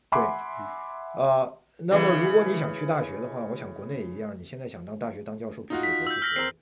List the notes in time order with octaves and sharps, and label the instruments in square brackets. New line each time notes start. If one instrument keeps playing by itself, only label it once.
[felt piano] E5 F#5 G#5 B5 C6 D6
[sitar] C#3 E3
[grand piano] D#4 F4 F#4
[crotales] B6
E6 G6
F6 A#6 B6
[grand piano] C4 A#4 [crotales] E6 C7